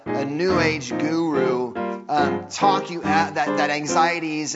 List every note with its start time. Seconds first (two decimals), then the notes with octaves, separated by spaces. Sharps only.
0.06 A#2 G#3 D#4 G#4
0.48 F2 C3 D#3 A#3 D#4
0.91 A#2 F3 C4 D#4
1.33 D3 F3 G#3 C4
1.75 G3 A#3 F4
2.18 G2 F3 G#3 C4 F4
2.61 D#3 G#3 C4 G4 A#4
3.03 G2 D#3 G3 D4 G4
3.46 G3 D4 G#4 C5
3.88 F3 C4 F4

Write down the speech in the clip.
a new age guru um, talk you at that, that anxieties